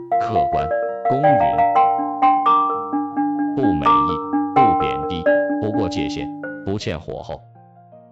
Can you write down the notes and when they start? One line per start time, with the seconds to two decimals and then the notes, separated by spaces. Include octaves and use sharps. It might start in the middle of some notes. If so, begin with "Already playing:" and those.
Already playing: F4
0.12 A#4 F5
0.35 F4 F5
0.53 F5
0.59 A#4
0.71 D5
0.82 A#4
1.05 A#4 F5
1.24 D5 G5
1.29 D4
1.40 F5 A#5
1.53 A#4
1.58 F5 A#5
1.75 A#4 G5 C6
1.99 D4
2.22 D4 G5 C6
2.46 A#4 A#5 D6
2.70 A#4
2.93 D4
3.17 D4
3.39 D4
3.63 D4
3.86 A#4 A#5 D6
4.09 A#4
4.33 D4
4.56 A#4 G5 C6
4.80 A#4
5.03 A#4
5.26 D4 D5
5.50 D4
5.74 D4
5.96 D4
6.20 D4
6.43 C5